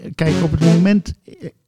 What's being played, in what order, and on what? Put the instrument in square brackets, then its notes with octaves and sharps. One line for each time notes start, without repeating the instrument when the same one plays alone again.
[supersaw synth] F#2 C#3 F#3
C3 E3 A3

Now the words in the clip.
kijk, op het moment